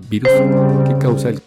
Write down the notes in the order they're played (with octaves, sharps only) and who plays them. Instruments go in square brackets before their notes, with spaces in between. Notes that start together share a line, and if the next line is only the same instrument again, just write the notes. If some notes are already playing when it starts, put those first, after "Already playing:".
[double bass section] C#3 G3 C4 [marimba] C5